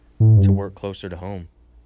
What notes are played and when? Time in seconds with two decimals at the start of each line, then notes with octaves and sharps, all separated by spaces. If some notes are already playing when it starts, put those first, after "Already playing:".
0.20 A2
0.37 G2